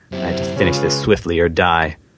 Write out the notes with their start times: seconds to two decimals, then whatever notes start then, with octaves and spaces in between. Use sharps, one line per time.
0.12 F#2 C3 E4
0.56 C#2 C#4 F4 G#4 B4